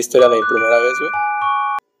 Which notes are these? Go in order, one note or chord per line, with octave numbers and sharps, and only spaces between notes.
D6
F#6
D7
G#5
C#6